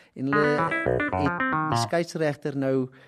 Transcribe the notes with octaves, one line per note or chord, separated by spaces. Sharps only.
G#3
B3
E3
E4
B1
D4
F#2
F3
C4
D#3
A#2